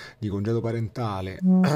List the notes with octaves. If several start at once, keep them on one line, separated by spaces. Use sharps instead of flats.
F#3